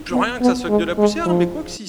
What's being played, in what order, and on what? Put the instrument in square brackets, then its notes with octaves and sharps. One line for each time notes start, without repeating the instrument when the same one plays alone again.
[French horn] B3
B3
G#3
G#3
F3